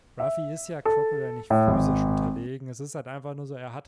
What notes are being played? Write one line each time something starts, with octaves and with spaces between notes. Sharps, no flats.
E5
A4
A2
G#1